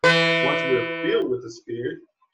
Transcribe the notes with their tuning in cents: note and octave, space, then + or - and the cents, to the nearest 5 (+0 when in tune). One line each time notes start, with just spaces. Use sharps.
E3 +0 B4 +30